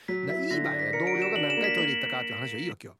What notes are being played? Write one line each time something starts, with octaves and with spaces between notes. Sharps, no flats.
F#3 B6
E4 B6
D3 A#6
A#6
D4
B6
A#4 C#7
D7
F#4
E7
D4 F#7
E7
A#3
B6
A#3 F#7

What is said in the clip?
だいい場合は同僚が何回トイレ行ったかっていう話はいいわけよ。